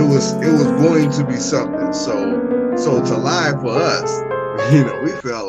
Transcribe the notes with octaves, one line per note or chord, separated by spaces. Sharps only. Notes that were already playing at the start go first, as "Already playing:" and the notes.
Already playing: C#3 F#3 A3 B3
A3
A#3
B3
C4
B3
C4
C#4
D4
D#4
D4
C#4
A#3
B3
B3
F4
C3 F3 G#3
G#4
A4
C5
C#5
C5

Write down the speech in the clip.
was it was going to be something. So so to lie for us, you know, we felt